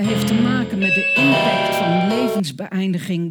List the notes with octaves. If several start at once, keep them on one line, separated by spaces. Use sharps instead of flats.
F2 C3 G#3 D#6
C#5 E7
C#2 E3 C#4 B4 C5
E3 G3 A#3 F#4 D5 D#5 G5
A3 A#4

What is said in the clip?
heeft te maken met de impact van levensbeëindiging